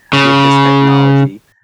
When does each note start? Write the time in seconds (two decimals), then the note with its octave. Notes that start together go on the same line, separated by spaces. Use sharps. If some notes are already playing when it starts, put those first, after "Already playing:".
0.13 C#3